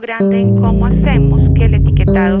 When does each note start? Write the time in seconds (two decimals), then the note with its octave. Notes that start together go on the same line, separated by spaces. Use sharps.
0.20 G3
0.44 A2
0.67 A1
0.91 A1
1.14 C#3
1.38 F2
1.61 G1
1.85 G1
2.08 G3